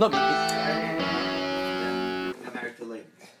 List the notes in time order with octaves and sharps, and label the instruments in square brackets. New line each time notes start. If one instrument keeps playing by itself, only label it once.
[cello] E3 [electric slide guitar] A3 [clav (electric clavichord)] G4 F#5
[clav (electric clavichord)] F#2 [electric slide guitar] F#3 C#4